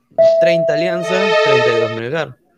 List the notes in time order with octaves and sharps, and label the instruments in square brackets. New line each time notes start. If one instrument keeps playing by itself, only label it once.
[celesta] E5
[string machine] A4 D#5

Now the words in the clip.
30 Alianza, 32 Melgar.